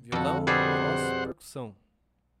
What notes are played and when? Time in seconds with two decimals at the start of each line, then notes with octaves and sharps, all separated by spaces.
0.12 F2 D3 F#4 A4
0.47 B2 G3 G#4 C5 F#5